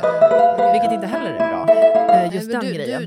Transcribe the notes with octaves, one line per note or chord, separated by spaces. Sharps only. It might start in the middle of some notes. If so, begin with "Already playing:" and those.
B4 D#5
E5
B4
F5
B4 F5
E4
E4
E4
A4 E5
E5
E4 F5
F5